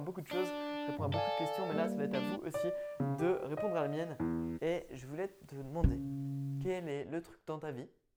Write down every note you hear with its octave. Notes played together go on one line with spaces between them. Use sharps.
D4
G2 C3
A4 D5 F5 G#5
G3 A#3
D4
D5
C#3
G4
D#5
E2
C#3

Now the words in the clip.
beaucoup de choses, je réponds à beaucoup de questions, mais là, ça va être à vous aussi de répondre à la mienne. Et je voulais te demander, quel est le truc dans ta vie,